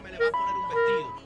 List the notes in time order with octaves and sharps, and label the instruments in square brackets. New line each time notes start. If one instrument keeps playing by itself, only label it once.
[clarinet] A#4
[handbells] B5
[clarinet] A#4 [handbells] B5